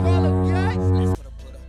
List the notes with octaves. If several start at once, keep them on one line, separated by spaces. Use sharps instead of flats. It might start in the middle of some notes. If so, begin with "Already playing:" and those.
Already playing: F#2
F#2